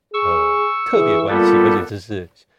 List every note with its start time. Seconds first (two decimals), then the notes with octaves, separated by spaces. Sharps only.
0.14 G#4 C#6 E6
0.94 E3 G#4
1.29 A#2 G3 B3 F4 A4